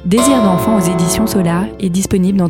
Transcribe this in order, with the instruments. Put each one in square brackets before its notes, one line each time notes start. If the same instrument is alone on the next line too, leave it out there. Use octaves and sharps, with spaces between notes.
[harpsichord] F#2 A#4 D5 [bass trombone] A2 [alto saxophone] F#3 [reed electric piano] E5 C6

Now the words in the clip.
Désir d'enfant aux éditions Solar est disponible dans